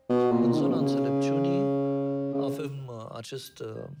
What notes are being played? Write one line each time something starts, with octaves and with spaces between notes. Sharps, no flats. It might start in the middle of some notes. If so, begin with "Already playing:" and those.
B2
A#2
D#3
C#3
B2
C#3
C#3